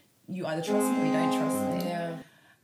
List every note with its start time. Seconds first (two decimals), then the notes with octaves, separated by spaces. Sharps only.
0.68 G#3 C4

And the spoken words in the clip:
you either trust me or you don't trust me. Yeah.